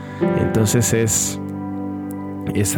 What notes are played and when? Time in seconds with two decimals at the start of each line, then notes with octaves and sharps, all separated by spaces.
0.21 F3 G3